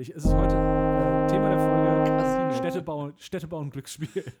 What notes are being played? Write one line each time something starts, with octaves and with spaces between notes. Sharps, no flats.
F1 D#3 C4